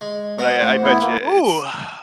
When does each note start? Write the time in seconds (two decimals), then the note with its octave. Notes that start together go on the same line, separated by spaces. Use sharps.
0.01 G#3
0.38 B3 C4 A#4
0.60 A1 C5 F#5
0.83 B3 E4
1.01 A#3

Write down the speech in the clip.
But I, I bet you, Ooh,